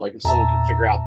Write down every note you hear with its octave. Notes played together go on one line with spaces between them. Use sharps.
E2 A#2 E5 A5 A#5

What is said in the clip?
like if someone can figure out